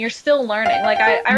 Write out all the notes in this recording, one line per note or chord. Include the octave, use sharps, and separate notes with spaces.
F5
G5
F5
G5
A#4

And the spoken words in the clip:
You're still learning. Like I, I mm-hmm.